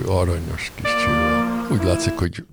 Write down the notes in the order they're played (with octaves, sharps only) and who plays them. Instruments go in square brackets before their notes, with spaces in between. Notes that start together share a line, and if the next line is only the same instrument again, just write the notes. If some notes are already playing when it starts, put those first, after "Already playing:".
[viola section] F3 A#3 [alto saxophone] D5
[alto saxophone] E4